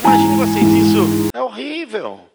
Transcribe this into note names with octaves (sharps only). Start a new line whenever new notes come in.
G#2 E3 G#5 A#5
G#2 E3